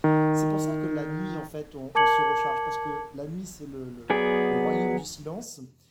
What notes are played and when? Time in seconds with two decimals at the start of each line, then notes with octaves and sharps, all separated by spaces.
0.04 D#3
1.95 A#4 A5 D6 G#6 C#7 F#7
4.10 F#3 B3 G#4 D5